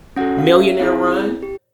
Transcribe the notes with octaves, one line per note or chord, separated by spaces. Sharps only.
C#4 F#4 A4 F#5
F5
E5
C4 E4 G#4 F5
G4